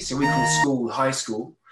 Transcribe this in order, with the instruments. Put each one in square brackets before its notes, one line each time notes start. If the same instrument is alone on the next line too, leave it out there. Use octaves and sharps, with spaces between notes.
[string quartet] D#3 A#3 A#5